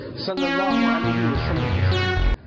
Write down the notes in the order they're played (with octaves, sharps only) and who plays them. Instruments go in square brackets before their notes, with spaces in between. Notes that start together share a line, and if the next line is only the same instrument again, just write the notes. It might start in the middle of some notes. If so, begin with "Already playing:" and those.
[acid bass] C#4
A#3
A#2
D#2
B2
F#2
F#4
F1